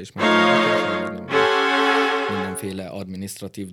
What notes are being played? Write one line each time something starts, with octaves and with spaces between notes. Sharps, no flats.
F3 A3 D#4 C#5 D#5 F5
C#4 G4 A4 F#5 G#5 C6